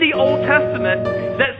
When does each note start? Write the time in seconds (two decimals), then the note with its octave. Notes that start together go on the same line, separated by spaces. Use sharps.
0.14 A#2 F#3 D#5
0.44 D#5
0.74 A#2 F#3 D#5
1.05 D5